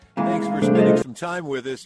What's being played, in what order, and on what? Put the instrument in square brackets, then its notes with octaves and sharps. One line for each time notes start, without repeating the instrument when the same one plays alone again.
[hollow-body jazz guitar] A#2 E3 G#3 [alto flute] F5
[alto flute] F5
[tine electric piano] C3 G3 G#4 [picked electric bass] A3 [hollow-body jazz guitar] D4 [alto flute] C5
[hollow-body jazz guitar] F4 A4 D#5